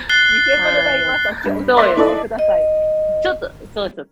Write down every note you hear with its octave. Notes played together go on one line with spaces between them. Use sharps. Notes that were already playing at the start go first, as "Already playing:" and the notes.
F#6 A6 C7 G7
G2
D5 E5 C6 D6 F#6 B6
D#4 E4 A4 D5 D#5
D#5